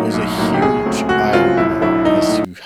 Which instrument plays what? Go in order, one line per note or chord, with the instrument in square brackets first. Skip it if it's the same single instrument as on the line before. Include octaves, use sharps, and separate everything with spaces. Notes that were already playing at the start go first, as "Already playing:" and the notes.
Already playing: [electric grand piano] A2 F#3 A#3 D#4
B1
A2 F#3 A#3 D#4
[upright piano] G4
[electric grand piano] C#2 [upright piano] G#4
[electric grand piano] C#3 F#3 A3 C4
[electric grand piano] C#2 [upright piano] F#4
[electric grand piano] C#3 F#3 A3 C4 [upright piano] F4
[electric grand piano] B1 [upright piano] E4
[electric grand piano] A2 F#3 A3 D4 [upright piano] E4
[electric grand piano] B1 [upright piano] D#4
[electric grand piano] A2